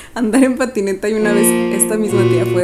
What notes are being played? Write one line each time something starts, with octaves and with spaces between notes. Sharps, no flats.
F3 A#3
A#2 F4 F#4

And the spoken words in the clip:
Andar en patineta y una vez esta misma tía fue